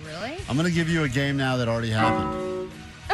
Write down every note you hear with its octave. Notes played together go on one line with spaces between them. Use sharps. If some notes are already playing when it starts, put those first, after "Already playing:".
E3 F#3 A3 D#4 B4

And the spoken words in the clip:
Really? I'm going to give you a game now that already happened.